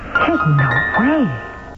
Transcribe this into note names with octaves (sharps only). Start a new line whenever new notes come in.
F6
D#6
D#6
A6
A#6
A6
A6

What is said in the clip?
Hidden away.